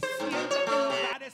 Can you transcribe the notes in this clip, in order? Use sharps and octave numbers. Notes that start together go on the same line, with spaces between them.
C5
G#2
A#2
C#5
A3
C3